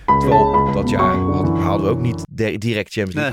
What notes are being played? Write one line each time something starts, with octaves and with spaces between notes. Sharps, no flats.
C#2 B5
C#3
A5
C#3
C#2 B5
C#2
B2
F#3 C#6
F#2
D3
E3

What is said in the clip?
terwijl dat jaar had- haalden we ook niet de- direct Champions League, Nee.